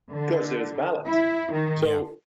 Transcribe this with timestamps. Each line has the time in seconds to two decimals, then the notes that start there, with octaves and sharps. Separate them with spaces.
0.12 D3
1.07 E4
1.52 D#3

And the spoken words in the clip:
because there's balance. So yeah.